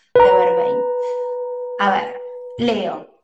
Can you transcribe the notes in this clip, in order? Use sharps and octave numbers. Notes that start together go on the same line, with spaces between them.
B4 A#5